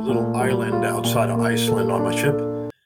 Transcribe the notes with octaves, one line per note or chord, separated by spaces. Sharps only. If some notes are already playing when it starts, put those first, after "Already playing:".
Already playing: A3
A#2
G3
F4
A#2
A#3
A4
D4
A4